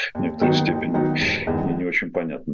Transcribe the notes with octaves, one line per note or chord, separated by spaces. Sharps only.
D#2
D#3 F#3 B3 D#4
D#2
D#3 F#3 B3 D#4
E1
E2 D#3 G#3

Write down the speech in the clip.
в некоторой степени, мне не очень понятно.